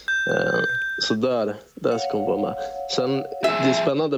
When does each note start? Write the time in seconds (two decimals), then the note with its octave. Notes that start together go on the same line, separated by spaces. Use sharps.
0.08 G6
1.92 C#5 F5 F#5
3.44 F3 G#4 E5